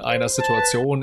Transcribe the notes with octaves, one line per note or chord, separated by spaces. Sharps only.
C5
C5
A5
B4